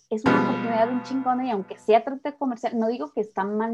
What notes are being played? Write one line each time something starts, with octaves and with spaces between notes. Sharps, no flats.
B2 F3 G3 G#3 B3